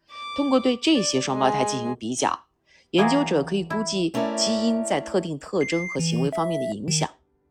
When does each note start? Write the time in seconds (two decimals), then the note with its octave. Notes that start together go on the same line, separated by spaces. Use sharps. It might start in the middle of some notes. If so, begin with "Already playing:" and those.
0.12 D6
0.95 D5
1.29 G#3 G#5
2.98 E3 F#3 A#3 F4 G#4 A#4
3.70 E4
4.14 A3 C#4 E4 A#4 D5
5.61 C7
5.99 E3
6.33 E5
6.88 D#3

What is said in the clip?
通过对这些双胞胎进行比较，研究者可以估计基因在特定特征和行为方面的影响。